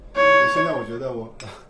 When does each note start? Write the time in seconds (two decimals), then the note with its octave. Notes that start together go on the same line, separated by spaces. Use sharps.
0.16 C#5